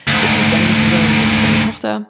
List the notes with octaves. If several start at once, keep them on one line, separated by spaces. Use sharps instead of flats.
D2 G#2